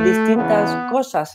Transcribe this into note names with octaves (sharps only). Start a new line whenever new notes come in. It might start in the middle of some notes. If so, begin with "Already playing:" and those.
Already playing: A3
E2 C#3 E3 B3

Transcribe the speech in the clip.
distintas cosas